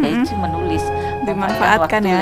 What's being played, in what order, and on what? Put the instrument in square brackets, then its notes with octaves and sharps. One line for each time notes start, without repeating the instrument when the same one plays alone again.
[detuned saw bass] F2 [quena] G#5
[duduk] C#3
[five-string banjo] E3 A3 F#4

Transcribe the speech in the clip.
yaitu menulis Dimanfaatkan waktu ya.